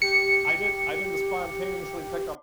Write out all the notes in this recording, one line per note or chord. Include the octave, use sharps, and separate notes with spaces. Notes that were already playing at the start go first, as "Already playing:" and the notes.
G4 C#7